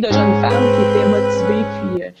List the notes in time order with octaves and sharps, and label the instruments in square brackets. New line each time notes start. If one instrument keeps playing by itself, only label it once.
[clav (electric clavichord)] G#2 [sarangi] C#4
[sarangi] C4 [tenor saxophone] B4
[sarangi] C#4